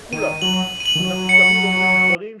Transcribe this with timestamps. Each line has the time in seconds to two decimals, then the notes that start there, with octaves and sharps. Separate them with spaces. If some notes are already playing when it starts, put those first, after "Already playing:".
0.13 D#3 D#7
0.42 F#3 F#7
0.80 D#7
0.86 F#7
0.95 D#3
1.00 F#3
1.29 C#7